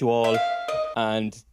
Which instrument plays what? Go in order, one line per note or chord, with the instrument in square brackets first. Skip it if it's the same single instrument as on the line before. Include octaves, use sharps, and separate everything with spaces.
[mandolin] E5
F5
D#5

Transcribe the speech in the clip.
you all, and